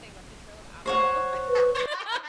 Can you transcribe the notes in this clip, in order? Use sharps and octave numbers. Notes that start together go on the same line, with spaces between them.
C5 C#5 F#5
B4